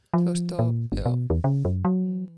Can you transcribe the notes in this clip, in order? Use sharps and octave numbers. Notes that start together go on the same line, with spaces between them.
F3
A#2
G#1
B2
E2
C#3
F#2
F#3